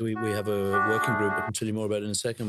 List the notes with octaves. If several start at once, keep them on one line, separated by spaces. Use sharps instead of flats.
F#4
F#4
D4 G4
A3 G#4
F#4 G#4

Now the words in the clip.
We, we have a working group. I can tell you more about it in a second.